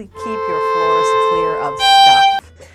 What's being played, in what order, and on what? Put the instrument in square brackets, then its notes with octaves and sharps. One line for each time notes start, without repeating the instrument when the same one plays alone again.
[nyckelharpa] A4 C5
[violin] G5